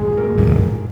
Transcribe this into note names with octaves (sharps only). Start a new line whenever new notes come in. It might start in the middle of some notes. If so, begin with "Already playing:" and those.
Already playing: G#2 F#3 G#3 D#4 G#4
A#3 A#4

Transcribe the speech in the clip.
うん、